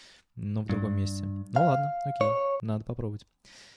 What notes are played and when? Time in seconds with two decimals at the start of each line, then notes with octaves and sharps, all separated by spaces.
0.70 G2
1.56 F5
2.21 C#5